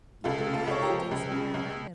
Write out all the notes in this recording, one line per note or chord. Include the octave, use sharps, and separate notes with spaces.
C#2 F4 A4
C#3
F4 A4
C#2 C#5
G4 A#4
F3
C#2
C#3
C#2